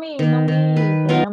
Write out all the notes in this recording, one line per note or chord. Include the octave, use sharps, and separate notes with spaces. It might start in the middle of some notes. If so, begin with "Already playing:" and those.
D#3
D#3
B4
B3 D#4 F4 A#4